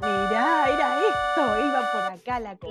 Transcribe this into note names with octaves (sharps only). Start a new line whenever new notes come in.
D5 F#5